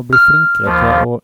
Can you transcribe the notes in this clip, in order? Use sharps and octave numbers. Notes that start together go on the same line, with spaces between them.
F6
D#2 F3